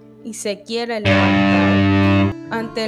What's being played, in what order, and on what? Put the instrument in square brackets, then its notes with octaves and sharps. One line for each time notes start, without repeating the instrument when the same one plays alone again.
[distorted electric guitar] G2